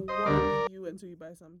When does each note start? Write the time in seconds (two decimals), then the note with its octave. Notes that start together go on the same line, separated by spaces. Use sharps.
0.08 C5 D#5
0.26 D2 D3 G3 A#4 D5